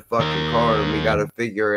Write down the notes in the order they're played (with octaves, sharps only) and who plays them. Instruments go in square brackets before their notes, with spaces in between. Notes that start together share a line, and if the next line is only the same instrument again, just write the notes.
[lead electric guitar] D#2 A#4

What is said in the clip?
fucking car and we got to figure